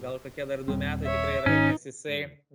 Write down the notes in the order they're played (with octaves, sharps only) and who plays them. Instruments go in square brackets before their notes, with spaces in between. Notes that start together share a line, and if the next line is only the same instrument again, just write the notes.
[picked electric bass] D#1 G3 C4
[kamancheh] C#5 E5
[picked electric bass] G#2 D#3 [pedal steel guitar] C#4 [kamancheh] D#4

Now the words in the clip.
gal kokie dar du metai tikrai yra, nes jisai, Mm.